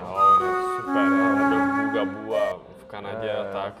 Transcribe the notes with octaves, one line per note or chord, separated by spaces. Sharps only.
D#6
F#4
C#4
D#5